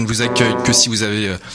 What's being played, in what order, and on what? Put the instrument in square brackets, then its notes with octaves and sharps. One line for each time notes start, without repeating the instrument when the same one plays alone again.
[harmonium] F2 G3 [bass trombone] B2